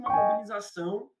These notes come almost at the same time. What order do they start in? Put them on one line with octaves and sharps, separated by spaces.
C#6 G5 G#5 D#5